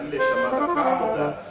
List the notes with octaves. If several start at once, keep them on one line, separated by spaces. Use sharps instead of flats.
C5
C5
C4
D4
F4
D4
C4
A3
D3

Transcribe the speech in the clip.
ilha chamada Cauda,